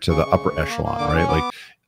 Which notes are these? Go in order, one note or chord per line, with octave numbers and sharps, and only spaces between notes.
C#3 C#6
C#3
D2
C#3
A#3
A#3
D3 D6
D6
C#4 C#6
B3 D6